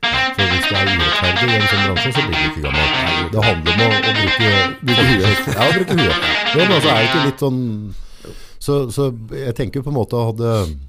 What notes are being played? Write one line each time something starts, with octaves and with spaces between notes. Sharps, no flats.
A#3
C4
A#3
C4
D#4
C4
A#3
F3
G#3
G#3
A#3
C4
C4
A#3
C4
A#3
D#3
D#3
C3
D#3
C3
D#3
G#3
G#3
C4
C4
C4
D#4
C4
A#3
D#4
C4
C4
A#3
C4
C4
A#3
A#3
F3
D#3
A#3
G#3
A#3
G#3
D#3
D#3
C3